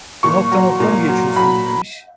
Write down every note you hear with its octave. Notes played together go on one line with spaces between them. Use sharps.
A#2 C#6
F#3
A#2
F#3
F#3 B5